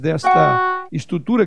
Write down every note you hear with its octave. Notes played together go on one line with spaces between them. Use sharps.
F#4 F#5 G5